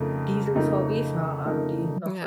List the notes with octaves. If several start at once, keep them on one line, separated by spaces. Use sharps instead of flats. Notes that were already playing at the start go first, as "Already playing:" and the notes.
Already playing: F2 C#3 A3 D#4 A#4
F2 C#3 A3 D#4 A#4
F2 C#3 A3 D#4 A#4